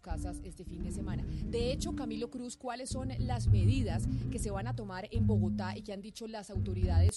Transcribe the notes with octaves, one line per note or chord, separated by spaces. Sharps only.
D3
D#3
F3
D#3
C3
D#3
D#3
D#3
D3
A#2
A#2
G#2
G2
G#2
A#2
C3
C3
A#2
G#2
G2
F2